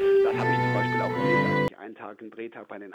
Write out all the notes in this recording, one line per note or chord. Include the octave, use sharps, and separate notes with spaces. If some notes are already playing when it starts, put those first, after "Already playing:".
Already playing: G4
B2 B3 F4 A4
D3 G3 C4 F4 B4